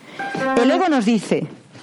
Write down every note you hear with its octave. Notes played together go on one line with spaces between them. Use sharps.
G5
C4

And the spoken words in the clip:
El ego nos dice,